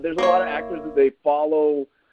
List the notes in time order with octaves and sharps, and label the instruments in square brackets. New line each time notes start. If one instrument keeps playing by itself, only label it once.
[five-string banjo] A#3 E4 C#5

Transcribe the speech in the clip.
There's a lot of actors that they follow